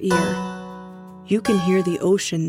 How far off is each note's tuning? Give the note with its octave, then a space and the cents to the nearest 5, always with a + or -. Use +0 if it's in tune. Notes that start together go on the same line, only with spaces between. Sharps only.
F#3 +0 B4 +5 A5 +0
C#5 +20 G5 +40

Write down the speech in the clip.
ear, you can hear the ocean